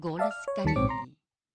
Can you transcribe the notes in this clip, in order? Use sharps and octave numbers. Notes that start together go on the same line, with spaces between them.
D5 E5 F5 A5
F6
C#5
D#2 D#3 G3 A5 B6 C#7
A#1 G#2 C4 C#5 D6
A#5 C6